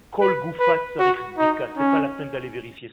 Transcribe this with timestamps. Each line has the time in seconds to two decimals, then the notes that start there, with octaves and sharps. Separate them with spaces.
0.20 B4
0.60 B4
0.99 F#4
1.38 D#4
1.78 C#4